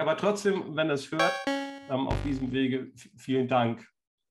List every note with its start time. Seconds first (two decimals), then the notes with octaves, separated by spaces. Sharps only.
1.19 C#5 G5
1.47 C#4
2.10 G1